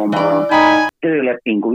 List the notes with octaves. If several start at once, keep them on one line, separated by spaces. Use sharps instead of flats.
E3 D5
A2 D#4 G5 G#5 B5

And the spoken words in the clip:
oma töölepingu